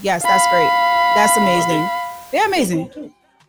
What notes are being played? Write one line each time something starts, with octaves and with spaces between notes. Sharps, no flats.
F5 B5